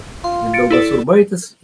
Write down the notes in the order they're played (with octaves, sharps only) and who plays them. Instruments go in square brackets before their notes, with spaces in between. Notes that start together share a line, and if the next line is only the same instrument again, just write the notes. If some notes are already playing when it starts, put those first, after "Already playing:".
[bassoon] F4 [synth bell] C6
[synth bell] A6 C#7 D7
E4 A4 D5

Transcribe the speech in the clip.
ir Mindaugas Urbaitis,